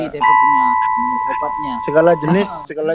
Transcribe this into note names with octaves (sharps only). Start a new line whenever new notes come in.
A5 B5 C6 B6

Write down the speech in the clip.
Ya. Depa punya obatnya. Segala jenis, Ah. segala